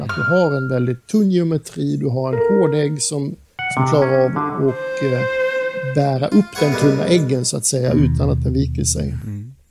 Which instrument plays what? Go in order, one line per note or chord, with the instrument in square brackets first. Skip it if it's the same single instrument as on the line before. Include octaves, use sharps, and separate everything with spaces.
[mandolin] F6
[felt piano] A#4
[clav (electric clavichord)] F#5
C3
C#4
D3
[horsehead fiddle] C5
[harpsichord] F4
A2 B3 G#4 C#5 F#5
C#2 B2 G3 B3 A#4
[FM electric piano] D#2 B2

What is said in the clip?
Att du har en väldigt tunn geometri, du har en hård ägg som, som klarar av att eh, bära upp den tunna äggen så att säga utan att den viker sig.